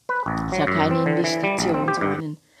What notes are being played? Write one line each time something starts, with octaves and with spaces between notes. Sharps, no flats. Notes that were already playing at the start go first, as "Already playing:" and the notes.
B4
A1
F#3
F#2
C4
D3
E3
G3
A#1
C4
G4
G2